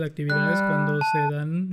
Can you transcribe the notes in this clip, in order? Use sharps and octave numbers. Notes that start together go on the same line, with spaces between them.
G3 F#6
A5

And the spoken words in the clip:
de actividades cuando se dan,